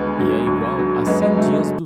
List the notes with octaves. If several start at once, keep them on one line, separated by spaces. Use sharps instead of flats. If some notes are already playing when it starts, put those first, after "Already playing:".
Already playing: D2 G#3 B3
D3 F#3
D2
D3 F#3
F#2 G#3 B3
G#3
D3 F#3 A3
G#3